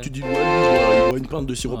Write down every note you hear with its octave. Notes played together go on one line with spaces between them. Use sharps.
C4 F4 A4 C5